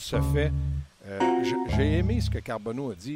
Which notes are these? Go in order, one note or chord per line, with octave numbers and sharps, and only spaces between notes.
D2 C#3
C4 F4 F#4 F#5 A#5
D2 G#2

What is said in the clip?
se fait. euh, J'ai aimé ce que Carbonneau a dit.